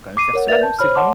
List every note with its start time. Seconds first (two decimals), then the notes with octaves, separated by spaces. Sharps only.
0.17 D6 C7 D#7
0.34 A#4 C#5 F#5
0.48 A#4 B4 D5 E5 A6 F7
0.61 A5 G6
0.79 C5 C#5 B5 F6
0.95 C#5 F#5 A5 C6 D6